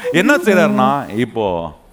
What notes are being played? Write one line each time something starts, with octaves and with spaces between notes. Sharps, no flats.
B4
B3
D4
F4
G#3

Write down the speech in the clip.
என்ன செய்கிறார்னா இப்போ